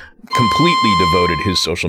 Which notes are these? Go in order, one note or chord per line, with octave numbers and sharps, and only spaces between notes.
C6